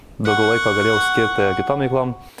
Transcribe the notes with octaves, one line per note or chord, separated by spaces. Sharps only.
F#5 C#6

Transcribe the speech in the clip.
daugiau laiko galėjau skirti kitom veiklom,